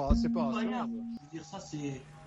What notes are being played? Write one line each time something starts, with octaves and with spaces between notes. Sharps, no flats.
A#3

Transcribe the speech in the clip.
C'est pas citoyens. Je veux dire ça c'est.